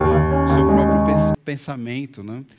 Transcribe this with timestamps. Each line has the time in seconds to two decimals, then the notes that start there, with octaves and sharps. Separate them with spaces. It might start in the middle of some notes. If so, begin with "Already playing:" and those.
Already playing: D#2
0.11 D#2
0.31 C#4
0.50 D#2
0.69 G#3
0.89 G#3
1.07 D#3